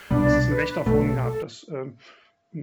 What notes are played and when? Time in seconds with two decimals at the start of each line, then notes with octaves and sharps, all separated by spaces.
0.10 C2 B2 G3 B3 D4 D5
0.48 B4
0.86 B1 B2 A3 A4
1.24 A4